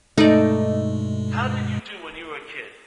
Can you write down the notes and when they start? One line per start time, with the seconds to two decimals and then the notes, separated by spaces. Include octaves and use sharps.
0.18 G2 B2 G#3 A3 D#4 D5